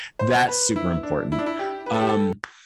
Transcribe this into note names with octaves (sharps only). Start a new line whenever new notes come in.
C5
B4
E4
D4
E4
D4
E4
G4
B4
A4
G4
A4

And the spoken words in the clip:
that's super important. Um,